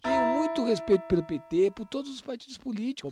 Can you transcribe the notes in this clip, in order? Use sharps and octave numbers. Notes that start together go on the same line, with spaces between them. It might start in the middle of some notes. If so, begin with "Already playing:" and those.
E4 A#5 A6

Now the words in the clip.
Tenho muito respeito pelo PT, por todos os partidos políticos.